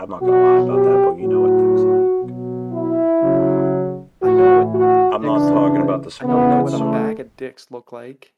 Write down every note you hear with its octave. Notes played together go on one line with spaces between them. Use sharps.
B2 F#3 F#4
G4
A2 F#3 F#4
B2 F#3
E4
C#3 F#3
A2 E3 F#4
F#4
C#3 E3 D4
C#3 E3 B3
A3